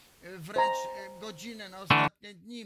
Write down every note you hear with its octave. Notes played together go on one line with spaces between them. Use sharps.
C5 G#5 A#5
D3 E3 A3